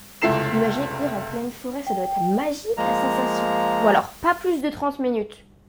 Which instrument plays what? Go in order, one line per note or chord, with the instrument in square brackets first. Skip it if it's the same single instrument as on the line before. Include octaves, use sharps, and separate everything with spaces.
[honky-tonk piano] F1 C#2 E4 A4 C7 E7
[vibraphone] G5
[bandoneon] F3 G#3 A#3 A#5